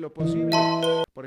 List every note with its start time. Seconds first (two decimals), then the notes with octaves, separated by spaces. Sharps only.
0.20 E3 D#5
0.52 E5 A5 C6
0.83 B4 G7